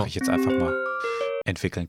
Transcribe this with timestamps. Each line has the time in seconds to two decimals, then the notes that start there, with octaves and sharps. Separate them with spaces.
0.21 C4
0.35 G4
0.50 C5
0.68 F6
0.86 D6
1.04 A#4
1.21 C#5